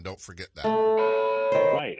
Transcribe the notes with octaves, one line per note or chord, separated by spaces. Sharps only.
A3
C#5 B5
D#3 C5